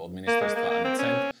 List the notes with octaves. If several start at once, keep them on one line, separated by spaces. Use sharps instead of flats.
A#3
G#3
A#3
A#3
C4
C#4